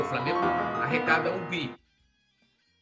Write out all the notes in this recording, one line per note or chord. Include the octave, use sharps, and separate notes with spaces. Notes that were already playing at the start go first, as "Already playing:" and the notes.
Already playing: F#2 C#6
C#3
B5
F3 C6
C#6
E2 D6
G#3
A#2 D#6
B3
A#2 D#6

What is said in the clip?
o Flamengo arrecada um bi